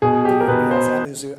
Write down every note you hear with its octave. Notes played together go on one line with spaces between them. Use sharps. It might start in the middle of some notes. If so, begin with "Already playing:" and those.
B2 G#4
G4
A#4
B2 B4
C5